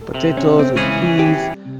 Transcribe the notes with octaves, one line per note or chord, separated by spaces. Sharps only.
C3
C#4
C4
C#2 E3 C#4 G#4
G4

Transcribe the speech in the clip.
potatoes, with peas,